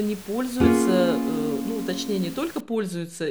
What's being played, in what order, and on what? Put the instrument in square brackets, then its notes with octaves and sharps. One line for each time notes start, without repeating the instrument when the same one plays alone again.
[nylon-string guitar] A#3 B3 C#4 F4 G#4